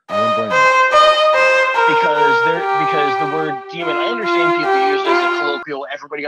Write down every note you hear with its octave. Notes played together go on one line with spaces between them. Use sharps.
D#5
C5
D#5
C5
A#4
A#4
G4
F4
F4
G4
F4